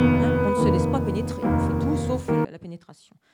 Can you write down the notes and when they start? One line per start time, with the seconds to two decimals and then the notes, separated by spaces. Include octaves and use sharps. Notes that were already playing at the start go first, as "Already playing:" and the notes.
Already playing: F1 D#2 D#3 A#3 B3
0.57 F1 D#2 D#3 A#3
1.42 F1 D#2 D#3 A#3
2.28 D#3 A#3